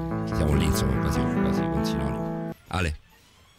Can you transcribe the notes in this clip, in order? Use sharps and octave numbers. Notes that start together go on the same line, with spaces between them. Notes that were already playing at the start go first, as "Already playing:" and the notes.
Already playing: E3
A2
A2
G3
A2
E3
B3
G3
E3
A3
A3
E3